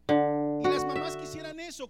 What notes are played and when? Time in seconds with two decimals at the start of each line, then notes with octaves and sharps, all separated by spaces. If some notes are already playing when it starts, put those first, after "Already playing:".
0.09 D3
0.64 F#4
0.96 E5